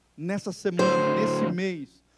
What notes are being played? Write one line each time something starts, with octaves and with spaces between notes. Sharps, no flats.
A2 D3 F#3 C5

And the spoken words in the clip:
nessa semana, nesse mês,